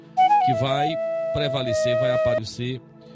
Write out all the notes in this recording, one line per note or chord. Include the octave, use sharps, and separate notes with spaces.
F#5
G#5
F#5
E5
E5
F#5
E5
E5
D#5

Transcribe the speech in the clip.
que vai prevalecer, vai aparecer